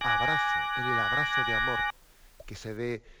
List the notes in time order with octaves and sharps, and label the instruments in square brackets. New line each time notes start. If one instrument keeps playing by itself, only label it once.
[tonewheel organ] G#5 D6 F#6 A#6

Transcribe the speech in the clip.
abrazo, en el abrazo de amor que se dé,